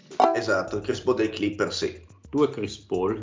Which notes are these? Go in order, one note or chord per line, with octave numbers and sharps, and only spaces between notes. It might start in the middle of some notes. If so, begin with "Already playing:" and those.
E4 G4 F#5